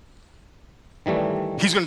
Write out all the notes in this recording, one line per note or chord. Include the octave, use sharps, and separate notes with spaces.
D#3 E3 G3 A3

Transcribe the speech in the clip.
He's going